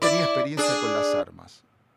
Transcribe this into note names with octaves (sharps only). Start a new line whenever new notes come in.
E4 D5
D4 G#4